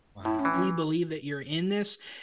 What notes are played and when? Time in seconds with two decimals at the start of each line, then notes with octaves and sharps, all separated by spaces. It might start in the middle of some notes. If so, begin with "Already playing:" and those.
0.25 A2 E4
0.39 C#4
0.45 E3
0.52 C#4